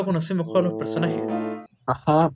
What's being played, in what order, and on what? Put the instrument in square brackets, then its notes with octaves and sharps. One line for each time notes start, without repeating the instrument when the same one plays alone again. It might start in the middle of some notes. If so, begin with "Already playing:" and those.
[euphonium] A2
[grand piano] A#3 B3 F#4
A3 D#4 F4